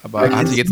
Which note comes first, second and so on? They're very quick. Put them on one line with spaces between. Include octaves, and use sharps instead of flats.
D4 G4 C4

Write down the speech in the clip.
aber hatte jetzt